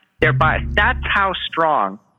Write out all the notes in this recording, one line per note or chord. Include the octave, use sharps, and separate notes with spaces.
C3
D#1 C#2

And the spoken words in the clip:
their bias. That's how strong